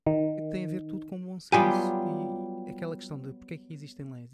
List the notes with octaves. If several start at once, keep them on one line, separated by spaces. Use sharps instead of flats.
D#3
F#3 G3 B3 F4 G4 G#5